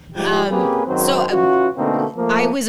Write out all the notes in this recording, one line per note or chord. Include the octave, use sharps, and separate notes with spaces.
G#2 F3 G3 E4 G4
A#3 C4 C#4 G4 G#4 B4
G#1 F#2 D#3 F#3 C4 C5
E3 C#4 F4 F#4
B2 D3 A3 A#3 C4 D#4
F3 A3 A#3